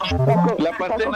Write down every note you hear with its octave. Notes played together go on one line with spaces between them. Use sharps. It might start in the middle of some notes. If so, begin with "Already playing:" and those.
F2
C3
C#3
F3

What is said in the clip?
saco, la parte saco.